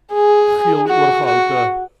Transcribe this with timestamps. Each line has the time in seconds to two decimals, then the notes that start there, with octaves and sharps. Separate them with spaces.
0.14 G#4
0.88 F#4
1.26 F#4